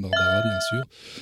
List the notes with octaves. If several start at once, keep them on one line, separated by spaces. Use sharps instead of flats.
E5 F6